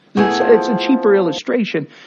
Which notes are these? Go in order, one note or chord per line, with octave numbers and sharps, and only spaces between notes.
A3 B3 E4 G#4
F3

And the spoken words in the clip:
It's, it's a cheaper illustration,